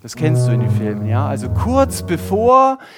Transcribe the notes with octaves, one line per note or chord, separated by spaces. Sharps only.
B2
G#2
G#2
E2
F#2